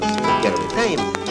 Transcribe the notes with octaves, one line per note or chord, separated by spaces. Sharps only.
G3 E4